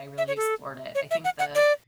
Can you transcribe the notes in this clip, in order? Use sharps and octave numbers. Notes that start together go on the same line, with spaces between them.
E5
C#5
A4
C#5
E5
F#5
F#5
D5